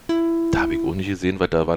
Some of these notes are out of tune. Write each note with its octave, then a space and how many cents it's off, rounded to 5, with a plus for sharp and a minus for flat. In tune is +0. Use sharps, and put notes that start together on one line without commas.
E4 +15